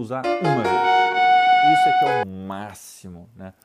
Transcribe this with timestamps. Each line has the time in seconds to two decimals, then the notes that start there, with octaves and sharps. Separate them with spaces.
0.24 D4 F4
0.44 F4 G#4
0.64 F#4 A#4
0.84 F#5
1.15 F#5
2.06 G#4 B4